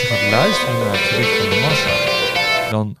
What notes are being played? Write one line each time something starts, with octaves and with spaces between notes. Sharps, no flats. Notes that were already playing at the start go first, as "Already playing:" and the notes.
Already playing: B3 B4
D5
D5
C5
C5
C5
B4
G3 C5
A4
A3
B4
A3 B4
G3 C5
F4 D5
G4 C5
B4
A4 F5
E5